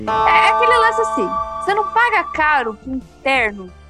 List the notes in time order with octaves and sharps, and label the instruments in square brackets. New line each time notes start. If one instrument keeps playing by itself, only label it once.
[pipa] A3 [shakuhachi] D6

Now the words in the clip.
É, é aquele lance assim: você não paga caro pra um terno.